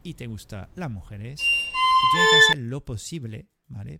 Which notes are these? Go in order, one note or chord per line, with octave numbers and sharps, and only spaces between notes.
F7
C6
A4 A6